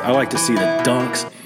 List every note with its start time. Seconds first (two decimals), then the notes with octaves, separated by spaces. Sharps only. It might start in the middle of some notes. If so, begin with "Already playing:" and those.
Already playing: G2
0.14 E3
0.35 E3
0.56 B2 E4
0.79 B2
1.00 A#3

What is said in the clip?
I like to see the dunks.